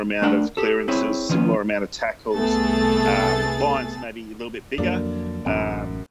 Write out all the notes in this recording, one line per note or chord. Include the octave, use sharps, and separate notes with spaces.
A3 D4 A#4 F#5
G4 A4
C4 E4 G#4 C#5
D#3 F3 B3 C#4
C2 A3 B3 G#4 A4 A6
F2 D3 F#3 A#3 D4 A4
A1 F#2